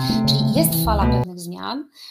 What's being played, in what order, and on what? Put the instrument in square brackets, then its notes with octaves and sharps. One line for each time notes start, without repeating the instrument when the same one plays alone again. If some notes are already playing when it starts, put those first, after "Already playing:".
Already playing: [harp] C3
[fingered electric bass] A3
C#3
A3
E3
E3
C#2
[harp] B2 [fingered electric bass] A3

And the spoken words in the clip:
Czyli jest fala pewnych zmian,